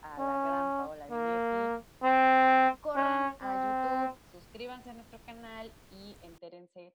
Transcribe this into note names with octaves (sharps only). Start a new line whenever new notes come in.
C#4
A#3
C4
C#4
C4